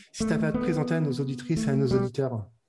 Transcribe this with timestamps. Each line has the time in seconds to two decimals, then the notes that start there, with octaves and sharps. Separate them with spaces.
0.20 A3
0.54 B3
1.57 A3
1.91 G3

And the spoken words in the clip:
Si tu avais à te présenter à nos auditrices et à nos auditeurs.